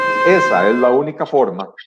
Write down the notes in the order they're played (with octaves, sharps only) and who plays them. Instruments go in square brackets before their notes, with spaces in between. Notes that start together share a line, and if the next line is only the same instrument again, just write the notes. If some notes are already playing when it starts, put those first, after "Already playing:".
Already playing: [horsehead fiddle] C5